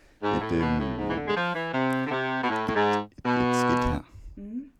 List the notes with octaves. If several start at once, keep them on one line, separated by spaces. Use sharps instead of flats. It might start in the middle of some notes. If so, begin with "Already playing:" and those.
G#2
A2
B2
A2
G#2
E3
D3
G#3
F3
E3
C3
D3
C3
B2
A2
A2
G#2
B2